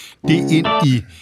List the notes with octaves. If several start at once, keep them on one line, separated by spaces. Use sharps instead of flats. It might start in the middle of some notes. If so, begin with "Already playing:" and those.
C#2
A3 D5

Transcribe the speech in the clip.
det ind i